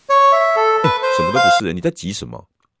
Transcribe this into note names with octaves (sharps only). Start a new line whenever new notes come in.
C#5
E5
A4
B4
C5
F5